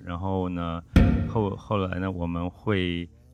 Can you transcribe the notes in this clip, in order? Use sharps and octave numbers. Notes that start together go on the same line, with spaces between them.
A#3